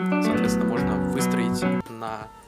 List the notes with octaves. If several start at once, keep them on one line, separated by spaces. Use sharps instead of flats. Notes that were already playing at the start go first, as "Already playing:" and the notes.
Already playing: F#3
D4
A3
A2 F#3 B3
F#2 C#3 F#3
B2 F#3
B2 F#3 C#4